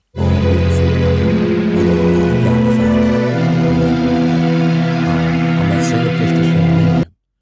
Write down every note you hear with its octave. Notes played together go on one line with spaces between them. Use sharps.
F2 C3 G#3 B4
A2 F3 G#3
B4
B2 A3
D5
C3 E3 B3 F5